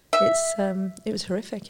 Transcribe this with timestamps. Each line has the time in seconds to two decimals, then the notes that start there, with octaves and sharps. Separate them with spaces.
0.13 E5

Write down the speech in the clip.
It's um, it was horrific.